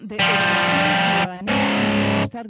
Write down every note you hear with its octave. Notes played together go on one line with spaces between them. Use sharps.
F3 G3
C#2 G#2